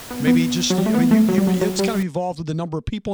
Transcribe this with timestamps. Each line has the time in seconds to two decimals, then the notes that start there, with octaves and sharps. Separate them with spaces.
0.11 B3
0.27 B3
0.70 F#3
0.78 G3
0.86 A3
0.95 B3
1.11 A3
1.29 F#3
1.38 G3
1.47 F#3
1.61 F#3
1.79 G3